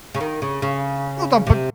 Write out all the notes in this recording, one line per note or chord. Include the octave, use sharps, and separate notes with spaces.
C#3
D#3
C#3
C#3
C3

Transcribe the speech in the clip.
Ну, там